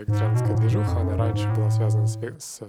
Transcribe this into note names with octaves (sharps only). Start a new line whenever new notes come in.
G#2
A2
B2
G#2
A2
G#2
F2
F#2
G#2
G#2
A2